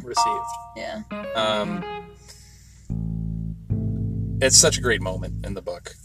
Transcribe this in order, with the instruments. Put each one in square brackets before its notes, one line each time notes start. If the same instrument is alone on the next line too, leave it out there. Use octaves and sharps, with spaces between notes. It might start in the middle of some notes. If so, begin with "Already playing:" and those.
[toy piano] F5 A#5 D6
[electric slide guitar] G#3
C#5
A#2
G#3
F3
G#4
[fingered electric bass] A1
A1 G#2 C3 A3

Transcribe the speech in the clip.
received. Yeah. Um, it's such a great moment in the book.